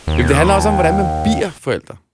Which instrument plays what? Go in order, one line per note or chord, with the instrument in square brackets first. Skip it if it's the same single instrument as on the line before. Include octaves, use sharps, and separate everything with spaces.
[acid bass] D#2